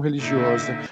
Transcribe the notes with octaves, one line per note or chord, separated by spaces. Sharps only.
A#2 D3 D#4 E5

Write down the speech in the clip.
religiosa,